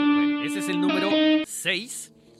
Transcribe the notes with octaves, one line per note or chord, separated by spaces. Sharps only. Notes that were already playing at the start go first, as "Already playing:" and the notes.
Already playing: D4
D#4
D#4